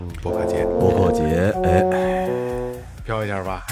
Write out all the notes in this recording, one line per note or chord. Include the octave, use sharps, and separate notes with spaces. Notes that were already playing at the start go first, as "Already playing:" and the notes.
F2 A2
A#3
F#3 F#4
B2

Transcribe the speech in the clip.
播客节，博客节，哎，飘一下吧。